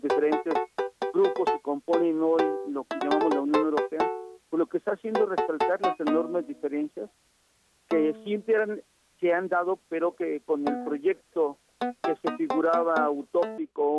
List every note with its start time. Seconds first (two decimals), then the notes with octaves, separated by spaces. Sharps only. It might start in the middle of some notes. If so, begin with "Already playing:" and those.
0.10 G4 B4
0.32 F#4 A4
0.51 B4
0.55 F#4 A4
0.78 G4 B4
1.02 G4 B4
1.24 G4 B4
1.36 B4
1.47 F#4 A4
1.93 G4 B4
2.39 G4 B4
2.91 E4
3.01 F#4
3.11 G4
3.21 A4
3.31 G4 B4
3.54 A4 C5
3.77 G4 B4
4.00 F#4 A4
5.15 G4 B4
5.38 F#4 A4
5.60 F#4 A4
5.84 D#4 F#4
6.07 B3 D#4
7.91 A3
10.67 B3
11.81 B3
12.04 E4 G4
12.27 B3 D#4
12.50 C4
12.73 B3
12.96 B3
13.42 A3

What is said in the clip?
diferentes grupos que componen hoy lo que llamamos la Unión Europea, pues lo que está haciendo es resaltar las enormes diferencias que siempre se han dado, pero que con el proyecto que se figuraba utópico,